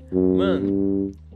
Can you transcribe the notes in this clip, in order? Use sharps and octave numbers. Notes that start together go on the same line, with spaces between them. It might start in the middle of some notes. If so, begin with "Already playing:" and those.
F#2
G2